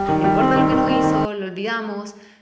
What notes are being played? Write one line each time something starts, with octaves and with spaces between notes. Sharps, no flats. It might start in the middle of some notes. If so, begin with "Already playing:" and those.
Already playing: G3
D#3
G3
C4
D#3
D#3
C4
D#3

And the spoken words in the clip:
No importa lo que nos hizo, lo olvidamos,